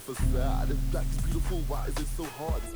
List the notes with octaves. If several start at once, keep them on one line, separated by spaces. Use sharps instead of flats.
D1 C3